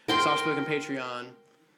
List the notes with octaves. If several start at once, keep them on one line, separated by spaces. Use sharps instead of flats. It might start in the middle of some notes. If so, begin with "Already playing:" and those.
A#4 G5 C6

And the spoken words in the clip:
Softspoken Patreon.